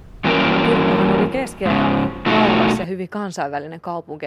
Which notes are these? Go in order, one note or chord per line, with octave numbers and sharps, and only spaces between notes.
G2 E3 F#3 A#3 C#4 A#4
G#2 C#3
B2 A3 D#4 F4 F#4